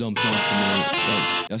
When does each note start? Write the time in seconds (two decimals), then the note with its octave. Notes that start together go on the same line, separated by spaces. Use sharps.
0.17 A4 B4
0.33 G#3 A#3
0.74 C#4
0.94 F4 A4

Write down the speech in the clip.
har en plan för mig, jag, jag